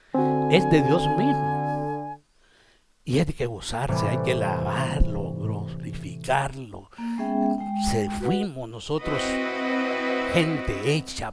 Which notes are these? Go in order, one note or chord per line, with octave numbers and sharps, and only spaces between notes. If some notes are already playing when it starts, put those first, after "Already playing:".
D3 C4 F#4 G#5
A2 C3 E3 G3 A3
A#3
G#3 B3 C#4 G#4 E5 G5
G#3 G5
F#4 B4 F#5
C4 E4 F#4 B4 D#5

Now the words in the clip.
Es de Dios mismo. Y hay que gozarse, hay que lavarlo, glorificarlo. Se fuimos nosotros gente hecha